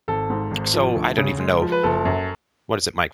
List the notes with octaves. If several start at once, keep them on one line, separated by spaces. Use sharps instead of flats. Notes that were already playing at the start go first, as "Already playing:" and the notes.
G#1 A4
G#2
G#1
F3
D2
C#3
G#3
F3
B4
F#1 A4
F#2